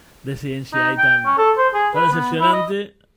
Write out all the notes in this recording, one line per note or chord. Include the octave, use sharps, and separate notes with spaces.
D#4
G5
C#4
A4
C5
G#4
B4
B3
E4
D#5